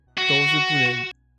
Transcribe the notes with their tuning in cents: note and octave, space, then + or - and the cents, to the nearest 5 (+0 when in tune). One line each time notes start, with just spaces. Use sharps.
F#4 +10